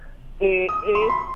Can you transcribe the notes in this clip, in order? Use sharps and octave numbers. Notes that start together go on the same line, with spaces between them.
D#6
C6
B5
C6